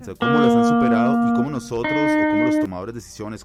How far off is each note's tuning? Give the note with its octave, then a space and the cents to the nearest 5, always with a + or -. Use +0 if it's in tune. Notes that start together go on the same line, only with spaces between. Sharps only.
A#3 +15
D#4 -30